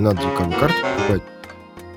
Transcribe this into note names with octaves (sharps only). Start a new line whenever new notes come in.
C#3
D2 A2 A#3 B3 F#4
F2 A#4
F#2 C3 F#3
G#2 G3